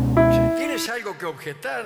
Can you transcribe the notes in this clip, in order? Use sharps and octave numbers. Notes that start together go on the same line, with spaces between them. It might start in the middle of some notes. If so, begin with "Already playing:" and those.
Already playing: C#2 B2 G#3 C#4
E4